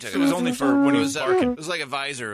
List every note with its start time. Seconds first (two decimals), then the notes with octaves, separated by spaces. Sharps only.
0.14 C#4
0.37 B3
0.59 C#4
1.26 F#4
1.41 B3